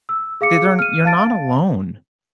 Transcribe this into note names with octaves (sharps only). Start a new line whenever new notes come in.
E6
G#4 F5 D6 C#7
F6 D#7
F5 A5 A6 D7